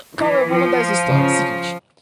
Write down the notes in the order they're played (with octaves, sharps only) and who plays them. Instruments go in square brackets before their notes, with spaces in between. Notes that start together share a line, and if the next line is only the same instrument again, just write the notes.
[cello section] E3
F3
[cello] C#3